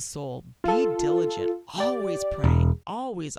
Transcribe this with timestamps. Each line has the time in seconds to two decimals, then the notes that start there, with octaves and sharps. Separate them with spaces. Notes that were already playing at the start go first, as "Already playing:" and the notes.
0.64 F4 A4
1.78 G4 D5
2.44 E1